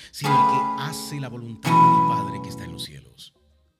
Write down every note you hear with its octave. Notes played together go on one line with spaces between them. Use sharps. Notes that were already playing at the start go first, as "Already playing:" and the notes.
A3 C#4 G4 G#4 B4 F5
B2 E3 F#3 A3 C#4 E4